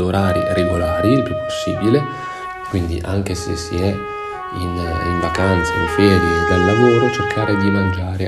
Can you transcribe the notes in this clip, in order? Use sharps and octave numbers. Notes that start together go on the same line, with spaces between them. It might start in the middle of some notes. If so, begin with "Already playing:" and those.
D#5
D#5
D#5
F#4
G#4
G#4
F#4
F#4
A#4
G#4
A#4